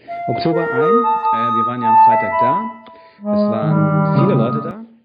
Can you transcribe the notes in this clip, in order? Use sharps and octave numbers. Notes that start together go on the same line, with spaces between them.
F5
A#4
D#6
A5
D#6
A5
E5
B5
G#3
D#3 G3
C#3 A3 D#6